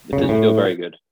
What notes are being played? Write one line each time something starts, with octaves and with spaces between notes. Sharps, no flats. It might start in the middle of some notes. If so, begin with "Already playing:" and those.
C#3
F#2
C#3
A2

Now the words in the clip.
It does feel very good.